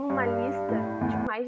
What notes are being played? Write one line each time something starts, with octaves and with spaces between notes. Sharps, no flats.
G2
A2
E2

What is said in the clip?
uma lista de mais